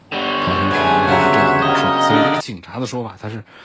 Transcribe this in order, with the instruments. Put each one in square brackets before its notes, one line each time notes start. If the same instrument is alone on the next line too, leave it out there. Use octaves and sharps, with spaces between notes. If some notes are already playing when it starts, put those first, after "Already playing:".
[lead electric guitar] D3 G3 [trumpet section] C5 C#5 F#5
[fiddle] A3 G#5 [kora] B3 G#4
[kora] C#3 F#3 [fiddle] E5
[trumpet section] G3 A#3 [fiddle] C#5 [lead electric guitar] D#5
[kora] D3 [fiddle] G4 D5